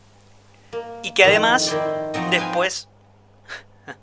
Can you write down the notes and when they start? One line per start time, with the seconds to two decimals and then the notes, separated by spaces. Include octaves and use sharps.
0.73 A#3
1.24 F2 A2 D#3 E5
1.67 D#3 E4 C5 D5
2.14 F3 F#3 C4 D#4
2.37 B4 C5 F5 G5 G#5